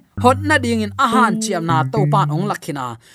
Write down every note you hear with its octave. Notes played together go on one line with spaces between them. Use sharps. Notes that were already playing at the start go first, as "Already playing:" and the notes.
G2
A3
C3
D3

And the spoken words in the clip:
hot na ding in ahan chiam na to pan ong lakhina.